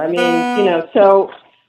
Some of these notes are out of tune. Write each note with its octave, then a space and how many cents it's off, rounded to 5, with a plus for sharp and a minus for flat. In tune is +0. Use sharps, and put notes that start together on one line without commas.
B3 -15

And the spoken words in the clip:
I mean, you know, so,